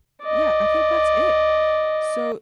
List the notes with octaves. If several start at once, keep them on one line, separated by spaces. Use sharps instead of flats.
D5 D#5